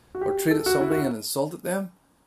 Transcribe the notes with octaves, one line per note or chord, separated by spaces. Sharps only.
F#4
G4
A4
F#4
E4
F#4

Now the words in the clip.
or treated somebody and insulted them?